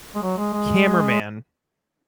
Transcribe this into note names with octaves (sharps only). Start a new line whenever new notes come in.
G#3
F#3
G#3
G#3